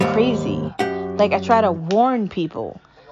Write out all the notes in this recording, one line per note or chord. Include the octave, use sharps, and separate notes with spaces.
D#2 G#2 G3
F#2 G4 F#5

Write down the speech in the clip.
crazy. Like, I try to warn people